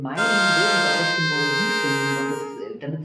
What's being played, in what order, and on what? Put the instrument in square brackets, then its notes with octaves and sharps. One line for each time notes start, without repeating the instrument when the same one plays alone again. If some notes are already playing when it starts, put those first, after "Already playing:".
[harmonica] F3 D#4 F5 [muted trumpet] C5 [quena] F6
[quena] G#4 [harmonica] A#4